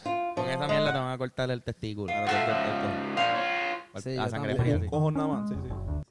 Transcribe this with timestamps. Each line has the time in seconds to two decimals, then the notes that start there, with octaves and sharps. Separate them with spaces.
0.05 F4
0.37 F3
0.69 G#3
0.86 F#5
2.08 F4
2.27 A3 F4 F#4 E5 F5
2.48 C#2 F3
3.17 A#2 C5 F5 G#5 C#6
3.35 F4 C#5
4.59 B2
4.74 F2
4.93 D#3
5.15 C#4
5.33 G#3
5.55 F1
5.70 F#1
5.88 D2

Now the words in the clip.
Con esa mierda te van a cortar el testículo. Me lo corto el, el cojón. el cojón. Sí, a yo sangre también. fría, Un sí. cojón nada más. Sí, sí. sí.